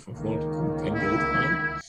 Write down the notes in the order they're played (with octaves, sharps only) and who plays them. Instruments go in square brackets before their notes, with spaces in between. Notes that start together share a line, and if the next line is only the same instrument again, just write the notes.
[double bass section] C#2 D#3 A#3
[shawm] E4